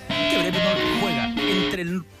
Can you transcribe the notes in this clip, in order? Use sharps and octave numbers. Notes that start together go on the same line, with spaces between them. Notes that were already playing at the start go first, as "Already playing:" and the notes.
D4 E5
F3 D#5
D#4 F#4
A#3
D4 G#4